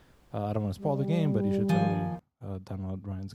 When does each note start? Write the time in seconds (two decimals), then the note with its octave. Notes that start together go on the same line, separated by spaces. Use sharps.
0.79 G3
1.69 D#2 F3 G#5